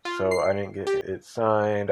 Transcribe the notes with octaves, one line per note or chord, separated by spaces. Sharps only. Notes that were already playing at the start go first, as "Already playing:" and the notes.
F4
C7
G4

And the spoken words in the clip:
so I didn't get it signed.